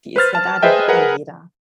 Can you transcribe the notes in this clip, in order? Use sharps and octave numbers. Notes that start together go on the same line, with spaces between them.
B4 C5 F6 A6
A5
G#4 B4 C5 D#5 E5 G5
G#4 A#4 B4 F#5